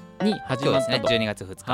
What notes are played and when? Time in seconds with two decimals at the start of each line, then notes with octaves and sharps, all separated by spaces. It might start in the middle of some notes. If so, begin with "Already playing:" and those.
0.20 F#3
0.32 G5
0.50 C#5
0.63 C#5
0.74 E5
0.93 C#4
1.06 E5